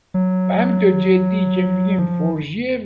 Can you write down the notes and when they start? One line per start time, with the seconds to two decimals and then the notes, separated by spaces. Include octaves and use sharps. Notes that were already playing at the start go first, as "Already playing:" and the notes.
0.14 F#3
1.98 F3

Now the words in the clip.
و همینطور جدی که میگیم فرژیه